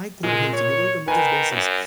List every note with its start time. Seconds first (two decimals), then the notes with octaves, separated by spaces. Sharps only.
0.23 A#2 G#3
0.53 C#5
1.08 D#3 B4 G#5 A#5
1.51 F#2